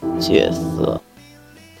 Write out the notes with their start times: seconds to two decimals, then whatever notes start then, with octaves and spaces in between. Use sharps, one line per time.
0.02 F2 E4 G4
0.17 E3
0.32 F2
0.47 E3
0.62 E3
0.76 E3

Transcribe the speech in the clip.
角色